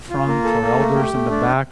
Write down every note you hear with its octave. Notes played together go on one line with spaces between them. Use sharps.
F4
A#3
A4
A#3
A3
G4
A3
D4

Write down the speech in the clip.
front or elders in the back